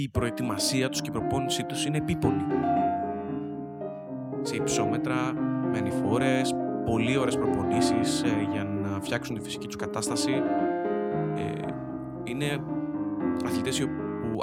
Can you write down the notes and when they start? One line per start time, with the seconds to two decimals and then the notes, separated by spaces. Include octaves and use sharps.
0.15 G3 D#4
0.42 G2
0.49 D4
0.59 D#4
0.66 D#3 D4
0.93 D#2
1.15 D#4
1.20 D3 F4
1.46 F3
1.72 D#3
1.98 D#3
2.24 D3 G4
2.50 F2 G4
2.63 F5
2.76 G2 F5
3.03 G#3
3.28 D3
3.55 D3
3.81 G3 D#5
4.07 C3
4.32 D3 G#4
4.45 A#4
4.58 D2 G#4
4.72 F4
4.85 D#3
5.11 D#3
5.37 C3
5.63 F3
5.89 C3 C4
6.03 D4
6.15 C3 F4
6.29 D#4
6.41 F3 F4
6.59 D#4
6.68 G#3
6.93 F2 D4
7.06 D#4
7.19 C3 G#4
7.33 G#4
7.45 F2 G4
7.64 F4
7.73 F2
7.81 D4
7.98 D#3
8.24 G2
8.50 D#3 D4
8.76 G3
9.03 C2
9.29 G#3
9.55 G#3
9.80 G#3
10.06 G#2 D4
10.20 D4
10.33 F3 D#4
10.45 F4
10.58 F3
10.85 G#3
11.12 D#2
11.37 D#2
11.63 C2 D#4
11.89 C2
12.15 F3
12.42 D#2
12.68 D#3 D4
12.94 G#2
13.20 F2
13.47 F2
13.73 D#3
13.99 G#3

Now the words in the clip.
η προετοιμασία τους και η προπόνησή τους είναι επίπονη. Σε υψόμετρα, με ανηφόρες, πολύ ώρες προπονήσεις ε, για να φτιάξουν τη φυσική τους κατάσταση ε, είναι αθλητές που